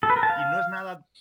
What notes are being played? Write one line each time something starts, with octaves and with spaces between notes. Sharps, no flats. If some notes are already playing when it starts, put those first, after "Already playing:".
A4
B4
A#4
A5
F5